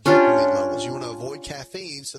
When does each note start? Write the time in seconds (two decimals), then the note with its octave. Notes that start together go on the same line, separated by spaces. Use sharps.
0.06 C#4 D4 F4 G4